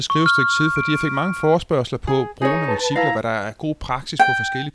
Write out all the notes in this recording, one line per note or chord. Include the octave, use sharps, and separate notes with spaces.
C#6
F6
D7
G#4
D#4 G#4 C#5
B4 A5
E4 F5 A#5
G5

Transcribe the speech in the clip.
at skrive et stykke tid, fordi jeg fik mange forespørgseler på brugen af multipler, hvad der er god praksis på forskellige